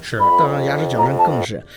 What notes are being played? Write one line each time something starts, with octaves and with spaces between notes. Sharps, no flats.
F2 B5
A#5
A5